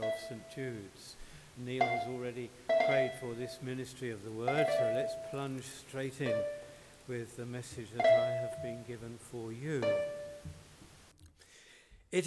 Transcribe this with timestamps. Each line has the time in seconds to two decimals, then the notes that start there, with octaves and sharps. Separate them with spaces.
0.02 E5
1.81 F5
2.69 E5
2.80 F5
2.91 E5
4.48 F5
4.58 E5
4.68 D5
4.78 E5
6.26 D5
7.99 F5
8.04 E5
9.82 D5